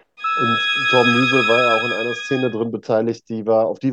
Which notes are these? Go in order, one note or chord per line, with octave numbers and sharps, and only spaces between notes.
D#6 E6 G#6